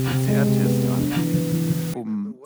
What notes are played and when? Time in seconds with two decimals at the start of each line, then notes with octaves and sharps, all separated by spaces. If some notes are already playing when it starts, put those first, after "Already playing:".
Already playing: C3
0.11 C3
0.28 G#3
0.46 C3
0.63 B3
0.82 B3
0.98 D4
1.16 E3
1.34 E3
1.52 E3
1.70 E3